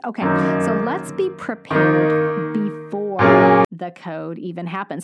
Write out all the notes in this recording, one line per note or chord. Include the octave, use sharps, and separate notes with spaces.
F#2 D#3 A#3 D#4
D#3 A#3 D#4
A#2 F#3 A#3 C#4 G#4